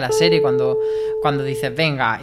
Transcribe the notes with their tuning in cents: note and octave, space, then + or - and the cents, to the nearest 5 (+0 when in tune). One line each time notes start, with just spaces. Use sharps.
A4 -15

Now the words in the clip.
la serie cuando, cuando dices, venga,